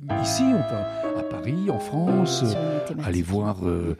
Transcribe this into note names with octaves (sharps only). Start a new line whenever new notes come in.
A1 E5 F5 G5
D#4 C#5
G#3 G5
C3 F4 F#4
D5